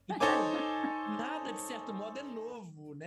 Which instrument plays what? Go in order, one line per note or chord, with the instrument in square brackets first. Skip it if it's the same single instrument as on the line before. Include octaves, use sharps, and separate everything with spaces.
[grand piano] D#4 A4 C5 C#5 G#5 D6